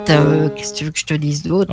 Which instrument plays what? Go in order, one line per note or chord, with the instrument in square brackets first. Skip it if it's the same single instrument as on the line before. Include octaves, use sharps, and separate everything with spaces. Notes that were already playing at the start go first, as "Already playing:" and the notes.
Already playing: [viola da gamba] G#3
[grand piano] C#3